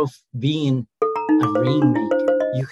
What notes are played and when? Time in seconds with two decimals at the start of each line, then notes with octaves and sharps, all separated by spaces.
1.02 A4
1.16 A#5
1.29 D#4
1.43 D6
1.55 C5
1.67 F#4
1.82 D4
1.96 E4
2.11 C5
2.28 C5
2.40 D#5